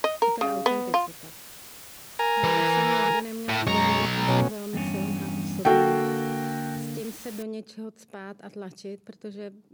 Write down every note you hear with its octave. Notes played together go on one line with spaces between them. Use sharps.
D#5
A#4
C#3
B3
F4
A#4 G#5 A#5
E3
A2
B1 F#2 G#3 A#5 C#6
B2 C#4
E2 G2 C#4
D3 A#3 F#4 A4 G5